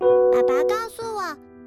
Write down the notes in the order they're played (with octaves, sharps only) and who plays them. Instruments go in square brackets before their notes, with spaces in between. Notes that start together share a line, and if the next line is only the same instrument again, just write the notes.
[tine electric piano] F#4 B4